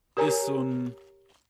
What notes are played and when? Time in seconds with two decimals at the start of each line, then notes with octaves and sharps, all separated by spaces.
0.17 G4 A#4 C#5 G#5 A#5